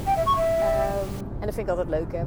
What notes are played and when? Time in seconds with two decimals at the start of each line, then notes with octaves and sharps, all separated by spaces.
0.07 G5
0.17 E5
0.26 C#6
0.36 E5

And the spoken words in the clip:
Um, en dat vind ik altijd leuk, hè?